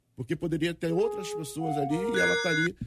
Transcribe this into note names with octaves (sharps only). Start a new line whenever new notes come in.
G#4
F5 F#5
A#4 A#5 D6
F#6 G#6 C7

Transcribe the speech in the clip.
Porque poderia ter outras pessoas ali e ela está ali